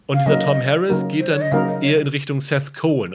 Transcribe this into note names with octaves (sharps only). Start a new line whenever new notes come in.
F5
C#3 F#3 A#3 D#4 A#4 D#5
C#3 F#3 A#3 D#4 A#4
C5
C#5
D#5
C#3 F#3 A#3 D#4 A#4 F5
D#5
C#5